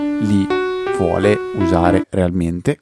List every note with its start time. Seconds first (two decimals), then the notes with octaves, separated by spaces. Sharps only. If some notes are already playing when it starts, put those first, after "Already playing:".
Already playing: D4
0.50 F#4
0.87 G4
1.23 F#4
1.61 E4
1.85 D4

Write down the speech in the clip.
li vuole usare realmente.